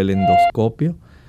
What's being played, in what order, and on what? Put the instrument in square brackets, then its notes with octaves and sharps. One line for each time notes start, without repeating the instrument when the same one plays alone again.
[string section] F5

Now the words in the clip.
el endoscopio.